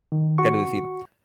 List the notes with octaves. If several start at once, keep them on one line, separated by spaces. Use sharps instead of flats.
D#3
F#4 C#6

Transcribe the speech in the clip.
Quero dicir,